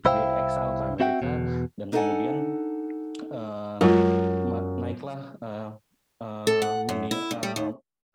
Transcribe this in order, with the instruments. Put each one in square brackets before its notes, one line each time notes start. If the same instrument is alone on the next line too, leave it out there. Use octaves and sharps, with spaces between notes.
[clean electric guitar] C2 E4 C5 E5 F5 G5
C4 F#4 E5 F#5 G5
E2 B2
[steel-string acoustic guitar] D4 D#4 A4 D#5 F#5 G#5
[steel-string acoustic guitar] F#2 [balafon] F#3 G#3 F4
[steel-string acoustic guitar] A4
F#5
F#2
E4
G2
G3
D#2